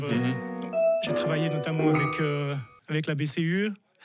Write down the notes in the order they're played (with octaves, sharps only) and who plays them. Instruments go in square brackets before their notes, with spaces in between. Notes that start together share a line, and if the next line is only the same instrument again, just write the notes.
[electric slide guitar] F#3 A#3 B3
E5
[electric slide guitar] B3 F4 G#4 [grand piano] D5
[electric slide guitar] F#4 B4
[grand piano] D#3
D6 D#6 C#7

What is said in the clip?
Mmh. J'ai travaillé notamment avec avec la BCU,